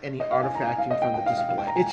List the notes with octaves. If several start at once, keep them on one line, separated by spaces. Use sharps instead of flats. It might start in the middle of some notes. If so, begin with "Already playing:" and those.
D#5
F5
G#5
A#5
G#5
F5
D#5
G5
G5
F5
F5
F5
G5
A#5
G#5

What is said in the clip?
any artifacting from the display. It's